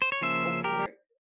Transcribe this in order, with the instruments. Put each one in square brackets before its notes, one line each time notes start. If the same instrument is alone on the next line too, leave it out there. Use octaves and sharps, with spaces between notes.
[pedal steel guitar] C5
C#5
C#3 F3 A#3 C#4 C5 E5
G4 A#4